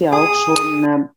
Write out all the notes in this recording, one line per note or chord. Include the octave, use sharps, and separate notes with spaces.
G#4 D#6